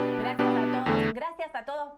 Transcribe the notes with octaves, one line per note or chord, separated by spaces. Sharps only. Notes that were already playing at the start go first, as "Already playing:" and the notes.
Already playing: B2 B3 D4 G4 B4
B2 B3 D4 G4 B4
E2 D3 A3